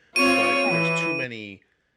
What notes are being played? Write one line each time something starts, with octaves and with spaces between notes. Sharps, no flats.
C4 F4 C#5 D#7
E3